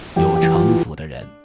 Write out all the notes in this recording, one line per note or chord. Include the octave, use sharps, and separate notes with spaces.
E2 G4
G4
E2
F4
E3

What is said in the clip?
有城府的人